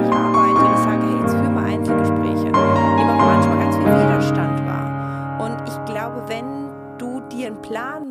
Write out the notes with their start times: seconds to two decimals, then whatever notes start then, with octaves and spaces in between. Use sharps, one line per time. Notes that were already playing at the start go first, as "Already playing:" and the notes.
Already playing: A#2 G3 C4 D#4
0.12 C6
0.34 C#6
0.56 A#2 G3 C4 D#4 C#6
1.22 G2 D#3 A#3
1.88 G2 D#3 A#3
2.54 G2 D#3 A#3 C#4 C6
2.76 A#5
2.98 G#5
3.19 G2 D#3 A#3 C#4 C6
3.85 C#3 G#3 D#4